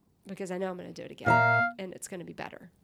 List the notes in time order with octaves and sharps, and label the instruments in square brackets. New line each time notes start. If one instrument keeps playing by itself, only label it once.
[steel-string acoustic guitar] A#2 E5 A#5 [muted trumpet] F5